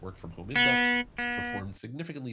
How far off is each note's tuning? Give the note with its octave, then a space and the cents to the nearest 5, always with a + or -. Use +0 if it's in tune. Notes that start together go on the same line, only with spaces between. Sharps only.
B3 -25
B3 -40